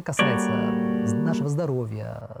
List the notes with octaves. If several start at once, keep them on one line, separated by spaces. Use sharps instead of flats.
G3 A#3 F#4 A4 C#5 D5